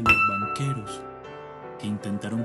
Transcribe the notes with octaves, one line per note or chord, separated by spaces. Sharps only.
E6 E7